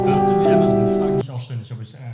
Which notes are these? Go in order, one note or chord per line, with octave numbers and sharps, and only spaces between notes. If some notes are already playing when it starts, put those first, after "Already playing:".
Already playing: B2 G3 G4 G5
G4 G5
B2 G3 E4 E5